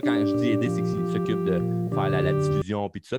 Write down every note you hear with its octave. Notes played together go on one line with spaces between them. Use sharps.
D4 G4
A#2
F3
F3
F3
A#2
D3 G4
F#2